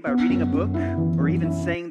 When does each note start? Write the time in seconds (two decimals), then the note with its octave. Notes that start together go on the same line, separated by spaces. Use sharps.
0.07 B3
0.30 F#2
0.52 F#2
0.74 E4
0.97 E3
1.20 F#2
1.43 E4